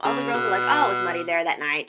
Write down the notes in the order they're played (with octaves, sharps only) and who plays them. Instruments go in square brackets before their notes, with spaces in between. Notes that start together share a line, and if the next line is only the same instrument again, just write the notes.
[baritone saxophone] C#3
B2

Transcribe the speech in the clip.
All the girls are like, oh, it was muddy there that night.